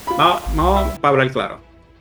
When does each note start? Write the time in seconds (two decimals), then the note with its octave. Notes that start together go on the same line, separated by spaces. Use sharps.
0.07 F4 B5
0.46 G#1
0.60 C2
0.76 E5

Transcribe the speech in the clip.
vamos, vamos para hablar claro.